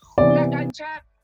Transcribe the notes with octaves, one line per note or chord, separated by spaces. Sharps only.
C3 E3 B3 D5